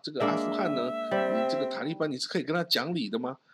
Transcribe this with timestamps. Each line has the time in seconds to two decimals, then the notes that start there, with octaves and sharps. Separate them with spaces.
0.21 G#3 A#3 D4 E5
1.11 G3 C4